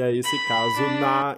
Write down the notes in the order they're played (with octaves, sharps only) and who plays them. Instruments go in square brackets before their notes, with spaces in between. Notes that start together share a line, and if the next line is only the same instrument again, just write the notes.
[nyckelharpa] B5
D4